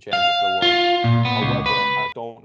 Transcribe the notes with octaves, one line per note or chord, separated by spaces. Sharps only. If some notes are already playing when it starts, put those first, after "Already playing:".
F5
F4
A#2
B3
C#2
B4